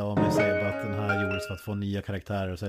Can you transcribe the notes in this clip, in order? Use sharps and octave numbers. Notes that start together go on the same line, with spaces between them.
F1 D3 F#3 G#3 D#4
G#2 G#4 D#5 F#6 C#7
C#4
G5 F6 D7
E7 F7